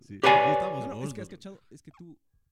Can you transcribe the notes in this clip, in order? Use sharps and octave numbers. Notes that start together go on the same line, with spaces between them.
G4 B4 C#5 D5 G#5